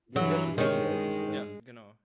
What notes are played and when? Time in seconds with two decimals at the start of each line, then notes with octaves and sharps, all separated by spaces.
0.16 G2 E3 F#3
0.58 D#3 G#3 C#4